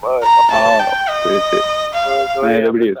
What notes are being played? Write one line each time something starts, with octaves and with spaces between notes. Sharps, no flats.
A#5
A5
G5
D#5
F5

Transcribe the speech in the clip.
Vad, vad? Ja, ja precis. Då, då är Nej, det blir så.